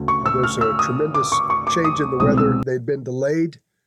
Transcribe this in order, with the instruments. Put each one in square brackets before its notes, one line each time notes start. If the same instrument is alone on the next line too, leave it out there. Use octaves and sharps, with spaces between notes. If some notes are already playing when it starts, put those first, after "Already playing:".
Already playing: [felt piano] D2 C#3 A3
C#6
E6
F6
E6
D#6
D6
C#6
C#6
D6
D#6
C2 B2 G#3 C4 D#6
E6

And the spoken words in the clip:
uh, there's a tremendous change in the weather. They'd been delayed.